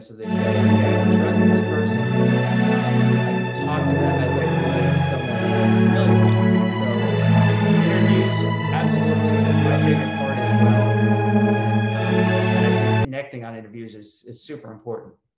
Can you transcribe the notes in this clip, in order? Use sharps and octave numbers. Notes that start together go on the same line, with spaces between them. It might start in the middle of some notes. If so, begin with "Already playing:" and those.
G#2 F#3 A3 A5
A5
B2 F#3 A3 A5
F#2 C#3 E3 A5
G#5
A2 F#3 A3
B5
A2 E3 G#3 A5
B5
G#2 D#3 A3 A5
G#5
A2 G#3
A2 F#3 A3 A5
A5